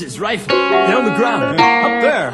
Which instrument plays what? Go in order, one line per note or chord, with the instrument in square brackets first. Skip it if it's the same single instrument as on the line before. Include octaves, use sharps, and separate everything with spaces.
[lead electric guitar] C#4 [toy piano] F#4 B4 C5
[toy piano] G4 E5 F#5
C5 D#5
[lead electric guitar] A#3 [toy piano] E4 F#5 C#6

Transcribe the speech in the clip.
his rifle. They're on the ground. Up there.